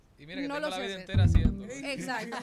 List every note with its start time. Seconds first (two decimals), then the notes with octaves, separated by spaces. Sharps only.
1.14 G2
1.24 E2
1.34 G2
1.45 G3